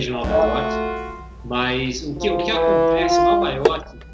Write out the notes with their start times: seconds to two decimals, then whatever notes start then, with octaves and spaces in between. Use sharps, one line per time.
0.24 B1 A3 F4 F#4
2.17 F3
2.53 E3
2.98 F4